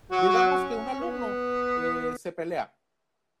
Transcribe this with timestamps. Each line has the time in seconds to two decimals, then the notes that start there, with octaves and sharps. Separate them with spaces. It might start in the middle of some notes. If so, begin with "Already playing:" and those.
0.11 F#3 F#4
0.29 F#3 F#4
0.47 C#4
1.00 B3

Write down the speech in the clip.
Digamos que un alumno eh, se pelea.